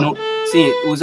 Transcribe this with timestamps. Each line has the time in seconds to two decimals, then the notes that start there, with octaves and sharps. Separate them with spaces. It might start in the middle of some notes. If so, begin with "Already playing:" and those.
0.17 A4
0.53 B4